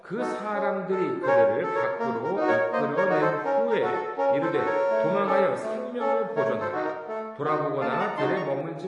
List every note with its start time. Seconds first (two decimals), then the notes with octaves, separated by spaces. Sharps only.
0.17 D#4 F#4 A4
0.54 C#4
0.91 A4
1.23 C5
1.27 C#4 A#4 C#5
1.63 A4
1.75 A#4 C#5
1.99 A#3 A#4
2.24 A#4
2.36 D#4 F#4
2.48 A#4 C#5
2.72 A#3 C5 D#5
2.96 A#4 C#5
3.09 D#4 F#4
3.21 A4 C5
3.44 C#4 A#4
3.70 A#4
3.82 F#4 A4
3.93 A4
4.17 C#4 A#4
4.42 A4 C5
4.54 F#4 A4
4.66 A#4 C#5
4.90 A3
5.26 C#4 A4
5.63 A3
5.99 C#4 A4
6.36 A3 A#4 C#5
6.60 A4 C5
6.72 D#4 F#4
6.84 A#4
7.08 A3 A4
7.45 D#4 F#4
7.81 A#3 F5 A5
7.91 A5
7.99 F#5 A#5
8.17 D#4 F#4 A5 C6
8.36 A#5 C#6